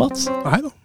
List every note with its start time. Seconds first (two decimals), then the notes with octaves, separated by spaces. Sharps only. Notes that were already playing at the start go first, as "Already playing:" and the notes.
Already playing: F#3
0.11 C4
0.26 C4 C#4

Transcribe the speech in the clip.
Mats. Nei da.